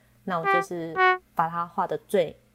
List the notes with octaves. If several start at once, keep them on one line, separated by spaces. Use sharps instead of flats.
G4
F#4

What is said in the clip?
那我就是把它画得最，